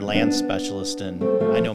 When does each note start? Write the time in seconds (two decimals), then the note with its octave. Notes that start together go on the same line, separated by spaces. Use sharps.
0.01 D4
0.07 C4
0.14 B3 D4
1.21 A3 C4
1.40 F3 A3